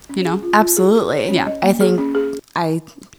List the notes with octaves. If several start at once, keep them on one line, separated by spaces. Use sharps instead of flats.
C#4
G#4
F4
F4
G#4
G#4
C#5
C#4
D#5
A#3
G#4
C#4
G#4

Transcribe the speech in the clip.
You know? Absolutely. Yeah. I think I